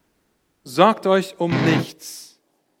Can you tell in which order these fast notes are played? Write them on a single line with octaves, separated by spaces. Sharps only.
C3 G#3 D#3 E3